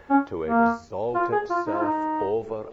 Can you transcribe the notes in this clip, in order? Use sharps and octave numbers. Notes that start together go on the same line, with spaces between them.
C#4
A#3
F4
G#4
F4
D#4
F4
D#4